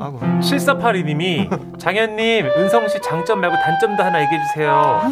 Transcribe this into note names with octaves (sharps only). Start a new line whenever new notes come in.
C3 E3 F3
D5
B4
G5
G#5
D#4